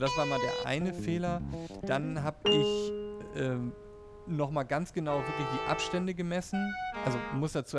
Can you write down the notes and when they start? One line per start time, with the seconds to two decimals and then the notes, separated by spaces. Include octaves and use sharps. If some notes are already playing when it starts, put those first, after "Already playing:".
0.08 B4
0.81 F3
0.98 G#2
1.27 D2
1.40 C#2
1.53 E3
1.70 G2
1.83 G3
2.03 C4
2.16 F#1
2.45 G#3 F7
5.08 E3 G4 A4
6.53 F#5
6.93 G#3 A#3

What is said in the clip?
das war mal der eine Fehler. Dann habe ich ähm, nochmal ganz genau wirklich die Abstände gemessen also muss dazu